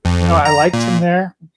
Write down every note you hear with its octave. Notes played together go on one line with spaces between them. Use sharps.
F2
A#5
A#2